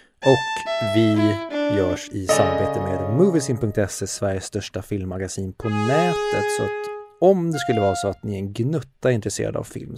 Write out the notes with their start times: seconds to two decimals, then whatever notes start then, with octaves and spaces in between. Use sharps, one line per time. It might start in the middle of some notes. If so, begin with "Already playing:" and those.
0.23 A5
0.67 E5
1.17 E4
1.52 D4
2.29 C#3 A4 D5 D#5 G#5
5.63 G#4
7.54 F5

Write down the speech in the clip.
Och vi görs i samarbete med Moviesin.se, Sveriges största filmmagasin på nätet. Så att om det skulle vara så att ni är en gnutta intresserade av film